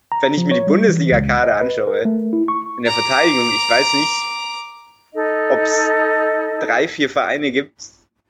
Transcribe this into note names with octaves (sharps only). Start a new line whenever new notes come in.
A#5
F3
C#5
G3
E3
C#2
D#5
B4
A#4
A3
E4
C#6
A#5 D6
D#4 A4 D#5